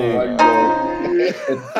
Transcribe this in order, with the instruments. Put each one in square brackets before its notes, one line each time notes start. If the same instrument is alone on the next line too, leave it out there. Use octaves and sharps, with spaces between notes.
[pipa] C#3 D#4 C5